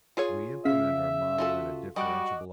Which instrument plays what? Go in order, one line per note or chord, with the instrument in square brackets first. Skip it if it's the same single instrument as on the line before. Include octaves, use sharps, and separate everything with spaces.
[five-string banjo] F4 G#4 C#5
[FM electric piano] C#3 F5 B6 [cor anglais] E5
[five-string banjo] F4 F#4 A4
[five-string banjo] G3 [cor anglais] F#4 [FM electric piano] D#5 D6 F#6